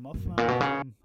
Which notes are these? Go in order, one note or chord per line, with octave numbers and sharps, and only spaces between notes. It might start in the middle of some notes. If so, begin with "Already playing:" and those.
F#2
G#2
A#2
B2
C#3